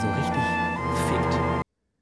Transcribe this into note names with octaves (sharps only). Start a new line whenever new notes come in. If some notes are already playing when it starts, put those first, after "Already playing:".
Already playing: F2 E3 A#3 D4 G5
A5
E2 C3 F3 A#3 C6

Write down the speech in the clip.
so richtig fickt,